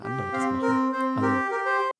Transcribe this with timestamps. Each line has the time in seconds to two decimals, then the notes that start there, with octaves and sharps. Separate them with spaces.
0.03 G4
0.32 C4 F5
0.62 C4 A#4
0.92 C4 C5
1.22 G4 A#4
1.51 G4 A#4
1.66 C5